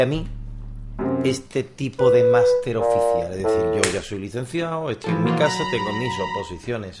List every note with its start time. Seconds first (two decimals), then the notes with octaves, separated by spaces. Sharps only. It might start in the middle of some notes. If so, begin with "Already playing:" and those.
0.13 D1
0.99 F#2 C3 C4
1.99 B4
2.79 A#2
3.44 A2
5.04 E3 F3 A4
5.23 B2 A#3 F4
5.42 F#3 A#5 B5